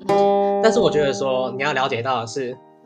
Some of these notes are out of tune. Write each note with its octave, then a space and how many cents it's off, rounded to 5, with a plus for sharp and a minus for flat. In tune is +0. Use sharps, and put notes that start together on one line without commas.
G3 +35